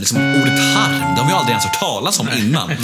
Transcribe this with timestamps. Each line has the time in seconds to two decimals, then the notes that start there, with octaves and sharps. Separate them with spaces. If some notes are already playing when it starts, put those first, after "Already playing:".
0.16 C#3 C#4 F#5
1.00 F5 A5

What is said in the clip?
Liksom, ordet harm, det har vi aldrig ens hört talas om innan.